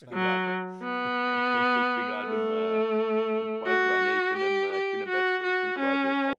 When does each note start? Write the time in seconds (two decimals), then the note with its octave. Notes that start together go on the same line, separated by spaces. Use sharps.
0.14 F#3
0.83 B3
2.26 A3
3.66 F#4
4.37 G4
4.72 G4
5.08 F#4
5.43 F#4
5.79 C#4